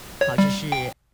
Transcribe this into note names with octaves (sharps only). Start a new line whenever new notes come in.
C#5
G3
G5